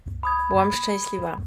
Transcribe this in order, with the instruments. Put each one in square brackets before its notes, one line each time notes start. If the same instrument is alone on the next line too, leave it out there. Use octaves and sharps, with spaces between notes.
[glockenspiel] B5 D#6 G#6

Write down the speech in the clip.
Byłam szczęśliwa.